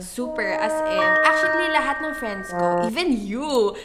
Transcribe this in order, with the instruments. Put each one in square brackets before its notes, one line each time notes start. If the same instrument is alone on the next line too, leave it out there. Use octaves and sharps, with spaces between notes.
[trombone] D#4
[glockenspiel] D6 A#6
G6
[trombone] F3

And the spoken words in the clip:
super as in actually lahat ng friends ko, even you.